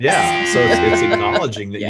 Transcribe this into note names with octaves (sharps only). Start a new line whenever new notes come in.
F4 G5